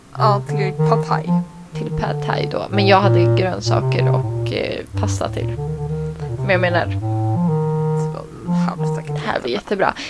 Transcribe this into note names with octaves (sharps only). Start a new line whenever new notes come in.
C3
D3
D#3
D#3
F3
D#3
D#3
D3
A2
A#2
A#2
C3
C3
A2
A#2
G2
A2
A#2
D3
D#3
D3
D#3
D3
A#2
C3
A#2
A2
G2
A2
F3
D#3
F3
D#3
D3